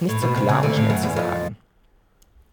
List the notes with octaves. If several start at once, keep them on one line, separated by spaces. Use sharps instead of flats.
A2
B2
C3
C#3
D2 D3
A2
F#2
E2
F2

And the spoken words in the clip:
nicht so klar und schnell zu sagen.